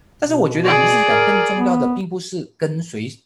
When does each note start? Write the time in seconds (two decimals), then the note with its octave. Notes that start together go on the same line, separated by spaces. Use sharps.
0.22 B2
0.64 G#4 D5
1.06 A#4
1.56 B3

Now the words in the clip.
但是我觉得仪式感更重要的，并不是跟随